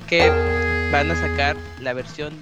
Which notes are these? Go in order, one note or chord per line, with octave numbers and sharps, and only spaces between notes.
E2 G#4 A#4 G5 A5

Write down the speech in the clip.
que van a sacar la versión